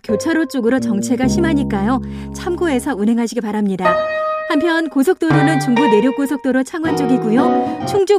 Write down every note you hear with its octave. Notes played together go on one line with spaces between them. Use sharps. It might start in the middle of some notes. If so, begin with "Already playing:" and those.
C5
A#2
C#2
D#5
D3 G3 G4
A#4 A#5
E3 D#4 F#4 A4 A#4
B3 C#4 F#4 C5 D#5
D#4
F#2 C3 F3 G5